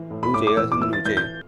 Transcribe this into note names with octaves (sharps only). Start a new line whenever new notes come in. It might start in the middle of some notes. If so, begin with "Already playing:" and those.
Already playing: E3
A2
B5
A2 D6
D6
E3 E6
D6
E3 E6
A6
E3 G6
G6